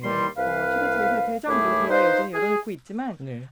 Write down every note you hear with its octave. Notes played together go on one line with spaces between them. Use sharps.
D#2 G3 C6
C2 B4 F5
D#2 A2 A3 E4 G#4 D6
D#4 F4 B4 C5
G#4